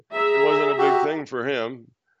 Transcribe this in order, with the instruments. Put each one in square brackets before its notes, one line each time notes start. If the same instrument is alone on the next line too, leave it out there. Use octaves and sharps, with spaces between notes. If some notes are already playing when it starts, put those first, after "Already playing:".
[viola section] G#4 E5 A#5
[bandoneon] F#4 G4